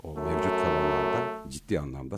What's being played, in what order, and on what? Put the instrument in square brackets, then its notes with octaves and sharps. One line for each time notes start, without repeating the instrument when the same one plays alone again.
[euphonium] F#2 [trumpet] A3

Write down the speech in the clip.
O mevcut kalanlarda ciddi anlamda